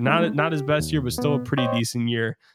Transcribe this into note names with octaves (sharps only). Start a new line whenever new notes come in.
G#3 A3 D#4
G4
D#2
B2 B3
C5 C#5 D#5 G5 C6 C#6